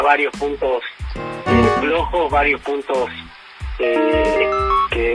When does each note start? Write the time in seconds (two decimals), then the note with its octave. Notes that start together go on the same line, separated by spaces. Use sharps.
1.16 A#2 D#3 C5
1.46 G2 C3 A#3 F#4 D5 F#5
1.63 G#4
1.76 C4
3.83 D#5
3.96 D#4
4.13 D#5
4.36 G4
4.52 E6
4.70 C#6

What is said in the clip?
varios puntos flojos, varios puntos que